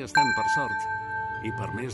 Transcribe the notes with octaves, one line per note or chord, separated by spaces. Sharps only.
A5 G6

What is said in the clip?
estem, per sort, i per més